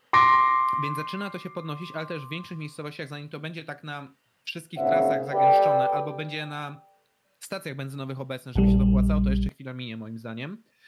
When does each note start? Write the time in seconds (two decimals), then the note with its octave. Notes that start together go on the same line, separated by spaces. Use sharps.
0.13 C6 D6 A#6
4.77 G#1 A#2 C#3 C5 E5 F#5
5.33 G4 A4 B4 D5 G5
8.56 A#1 G3